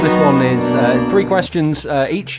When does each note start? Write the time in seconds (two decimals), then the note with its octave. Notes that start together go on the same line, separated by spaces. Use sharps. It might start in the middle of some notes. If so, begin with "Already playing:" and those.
Already playing: D#3 F#3 B3 D#4 F#4
0.49 B2 A#3 D4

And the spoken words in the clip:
This one is uh, three questions uh, each.